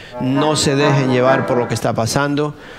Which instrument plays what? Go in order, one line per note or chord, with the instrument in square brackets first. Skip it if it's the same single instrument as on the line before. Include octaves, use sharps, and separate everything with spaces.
[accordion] B2
G#3 B3 D#4
C#3
E3 G#3 B3 D#4
C#3
E3 G3 A#3 E4
A#2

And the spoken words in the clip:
no se dejen llevar por lo que está pasando,